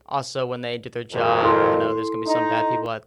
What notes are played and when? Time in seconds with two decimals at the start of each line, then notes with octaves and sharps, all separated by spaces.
1.12 G#1 F2
1.43 E4 A4 C6
2.26 D#4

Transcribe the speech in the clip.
also when they do their job i know there's to be some bad people out